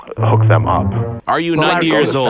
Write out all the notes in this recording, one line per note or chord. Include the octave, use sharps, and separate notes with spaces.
A2
A2
F2
G2
A#2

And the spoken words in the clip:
hook them up. Are you Well, 90 years old?